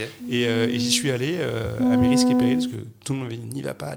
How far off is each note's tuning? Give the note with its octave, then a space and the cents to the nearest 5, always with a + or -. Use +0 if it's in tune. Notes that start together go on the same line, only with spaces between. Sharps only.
B3 -30
B3 +20